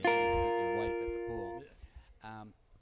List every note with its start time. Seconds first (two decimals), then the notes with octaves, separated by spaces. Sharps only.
0.05 F4 A#4